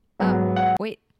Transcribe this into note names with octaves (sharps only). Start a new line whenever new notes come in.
G#2 F#3 B3
F#5